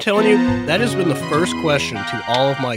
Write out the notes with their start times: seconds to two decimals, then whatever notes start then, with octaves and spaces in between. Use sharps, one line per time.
0.13 F3 B3 C5 A5 A#5
0.76 C#3 F#4 D#5
1.20 E2 B5 C6 D#7
1.94 F5 G5 A#5 D6 F#6 G6